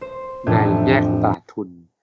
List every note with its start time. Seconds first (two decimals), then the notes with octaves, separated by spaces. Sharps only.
0.01 C5
0.47 A1 F2 A2 D4 G6 G#6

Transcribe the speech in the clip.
ในแง่ของตลาดทุน